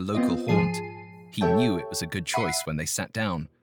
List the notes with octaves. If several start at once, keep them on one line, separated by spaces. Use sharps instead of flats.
B3 C4 F4 D#5
G#2 F3 G#4 A5 C7 D#7
G4 A4 C#5 E5 G5 A5
E5 F#5 B5 C7 D#7